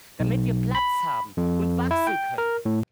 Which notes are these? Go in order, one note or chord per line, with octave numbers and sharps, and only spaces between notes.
B1
B5
F2
E4
G5
A#4
A2